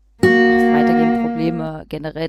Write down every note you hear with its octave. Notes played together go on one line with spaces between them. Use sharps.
A#3 F#4